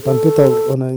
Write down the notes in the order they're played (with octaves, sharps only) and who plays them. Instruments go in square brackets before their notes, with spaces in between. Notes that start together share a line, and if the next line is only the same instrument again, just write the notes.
[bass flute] A4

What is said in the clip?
pan pytał. One